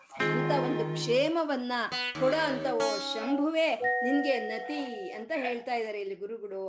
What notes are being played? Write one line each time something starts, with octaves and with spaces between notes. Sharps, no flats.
D#3 G#3 C4 F4
B3
D#2
C#4
B4 F#5 A#6